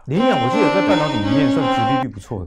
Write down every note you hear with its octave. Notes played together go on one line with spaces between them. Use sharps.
C4
D4
D#4
C#4
C4